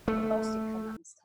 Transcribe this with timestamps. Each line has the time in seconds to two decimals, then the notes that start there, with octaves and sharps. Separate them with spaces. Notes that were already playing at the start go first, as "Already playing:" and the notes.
0.08 A3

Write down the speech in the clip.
du brauchst dir keine Angst